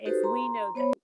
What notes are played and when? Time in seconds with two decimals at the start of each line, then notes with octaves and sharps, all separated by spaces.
0.05 D#4 F#4 G4 A4 B4 C5
0.24 A#5 C6
0.75 B3 C5 C#5 B5